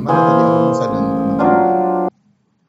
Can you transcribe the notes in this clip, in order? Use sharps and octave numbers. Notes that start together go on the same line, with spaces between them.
E3 A#3 G#4 C5
A1
F#3 D4 F4